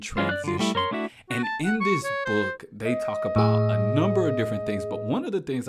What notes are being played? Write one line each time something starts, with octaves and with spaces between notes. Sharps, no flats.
E3 G#3 C#4 F4 C5
D5 F#6
D3 F4
G3 A3 E4
A#4 C#5 C6
A3 D4 E4 F#4 E5
F#4
A5
F#5
C#6
C#5
C5
D#5
A2 G#4